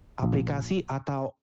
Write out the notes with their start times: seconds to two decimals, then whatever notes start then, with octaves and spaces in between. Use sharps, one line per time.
0.23 A#1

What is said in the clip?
aplikasi atau